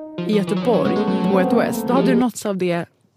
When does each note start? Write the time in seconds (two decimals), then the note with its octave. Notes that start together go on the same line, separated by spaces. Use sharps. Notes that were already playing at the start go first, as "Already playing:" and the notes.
Already playing: D#4
0.18 F3
0.33 F3
0.47 E3
0.56 F#3
0.62 F3 C#4
0.73 F#3 C#4
0.85 G#3 B3
0.96 G#3 A3
1.07 F#3 A3
1.24 C#4
1.33 C4
1.43 B3
1.51 A#3
1.74 A3
1.91 G3
1.97 F3 G#3